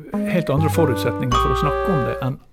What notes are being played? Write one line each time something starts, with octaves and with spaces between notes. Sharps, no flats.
G#3 D#5
G2 G#5
D4 B4
A#1 G4 C#6 D#6
C#5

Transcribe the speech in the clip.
helt andre forutsetninger for å snakke om det enn